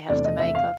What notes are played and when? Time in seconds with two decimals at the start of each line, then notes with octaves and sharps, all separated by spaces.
0.09 E2 C3 E3 A3 D4 D5
0.25 D#5
0.40 E5
0.55 F5